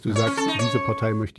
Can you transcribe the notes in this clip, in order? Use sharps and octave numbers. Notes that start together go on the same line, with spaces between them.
C#5
C#4
A4
D#4
C#5